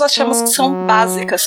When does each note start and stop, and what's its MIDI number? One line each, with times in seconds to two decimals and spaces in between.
0.17 0.47 58
0.59 1.27 54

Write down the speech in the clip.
achamos que são básicas,